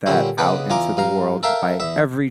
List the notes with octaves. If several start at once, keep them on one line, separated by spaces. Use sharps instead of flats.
A#2 D3 G3 C4 C#4
C#3 G#3 B3 B4 D6
E2 F4 G#5 A#5 D6
G2 F5 A#5
A4 A#4 E5 F5 G5
E2 E5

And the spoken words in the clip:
that out into the world by every